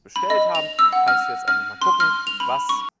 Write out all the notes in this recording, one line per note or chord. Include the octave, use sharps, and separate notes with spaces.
B5
D#5
F7
E6
F#5
F6
F6
C6
F6
F7
B5
C#6